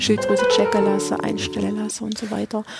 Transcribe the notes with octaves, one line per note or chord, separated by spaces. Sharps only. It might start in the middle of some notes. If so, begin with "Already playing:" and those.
Already playing: B2 G3 B3
C5
C5
B4
A4
A#4
A4
D3 F#3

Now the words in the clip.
Schilddrüse checken lassen, einstellen lassen und so weiter.